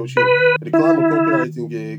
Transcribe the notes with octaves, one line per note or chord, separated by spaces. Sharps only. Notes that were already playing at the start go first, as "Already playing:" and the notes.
B4
E4